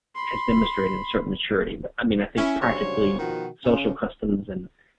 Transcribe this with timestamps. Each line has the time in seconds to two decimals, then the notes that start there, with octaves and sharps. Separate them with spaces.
0.15 B5 C6
2.38 C#4 E4 E5
2.61 D2 C#3 F#3 G3 C5 C#5
3.19 B2 D#3 F3 F#4
3.64 C#3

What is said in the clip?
has demonstrated a certain maturity. But I mean, I think practically social customs and